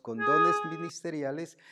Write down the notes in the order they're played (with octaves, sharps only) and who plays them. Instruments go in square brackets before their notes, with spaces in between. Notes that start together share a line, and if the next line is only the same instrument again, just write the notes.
[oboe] G#4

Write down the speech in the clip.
con dones ministeriales,